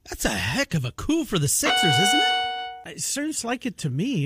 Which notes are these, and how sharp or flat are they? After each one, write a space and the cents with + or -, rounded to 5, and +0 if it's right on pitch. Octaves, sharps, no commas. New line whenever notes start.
A#4 +0 F#5 +0